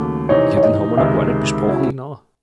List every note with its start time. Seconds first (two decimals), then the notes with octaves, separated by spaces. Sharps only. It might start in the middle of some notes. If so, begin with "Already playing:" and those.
Already playing: D#2 C#3 F#3 A3
0.29 C3 E3 C4 D#4 C#5
0.57 C#5
0.63 D#5
0.97 C#2 C3 D#3 G#3 E5
1.67 C#3 F#3 C#4 E4